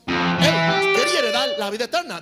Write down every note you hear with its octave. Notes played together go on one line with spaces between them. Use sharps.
F2
E3
G4
D5